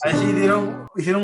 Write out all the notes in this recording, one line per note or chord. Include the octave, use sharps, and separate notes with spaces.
B2 G#3 D4